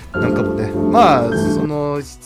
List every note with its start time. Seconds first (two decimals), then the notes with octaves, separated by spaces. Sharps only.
0.14 G2 F3 A3 F6
0.73 G2 F3 A3
1.31 G2 E3 A3 G6